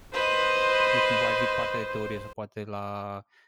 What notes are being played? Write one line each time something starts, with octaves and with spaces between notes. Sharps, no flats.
B4 C5 D#5